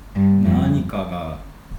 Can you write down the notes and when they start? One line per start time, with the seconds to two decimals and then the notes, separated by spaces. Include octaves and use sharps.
0.16 G2
0.45 F2